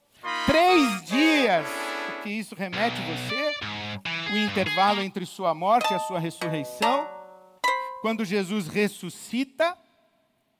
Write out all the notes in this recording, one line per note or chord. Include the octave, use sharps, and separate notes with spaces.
A#3 D#4 F4 D#5 B5 C6
A#3 D#6
G#4 C5 C#5 D#5
B3 C#4 D4 E4 G#4 A4
B1
D5
G#2
E3
G#4
G2
G#4
A#3
D#5 A5
B2
F#3 D5 A5 A#5
C5 B5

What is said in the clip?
Três dias, o que isso remete você? O intervalo entre sua morte e a sua ressurreição. Quando Jesus ressuscita,